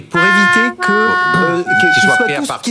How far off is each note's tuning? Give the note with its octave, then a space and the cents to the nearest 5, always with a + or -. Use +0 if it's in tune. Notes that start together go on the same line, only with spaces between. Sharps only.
F4 +25
F#4 -35
F#5 +25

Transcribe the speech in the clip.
pour éviter que euh, qu'ils soient soient, tous, partie.